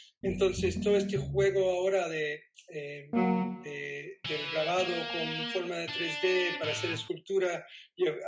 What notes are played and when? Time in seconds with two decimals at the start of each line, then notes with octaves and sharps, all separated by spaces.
0.23 F#1 F#3 B3
0.57 F2 F3 G#3
0.75 F3 G3 A#3 C#4
1.16 D2 C#3
3.13 F#3 A#3
4.25 E3
4.79 A#3
5.89 D4
6.65 A2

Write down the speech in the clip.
Entonces, todo este juego ahora de... Eh, del grabado con forma de 3D para hacer escultura y